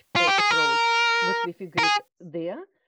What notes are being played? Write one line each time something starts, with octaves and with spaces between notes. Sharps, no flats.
F4
G4
G#4
A#4
A#4
G#4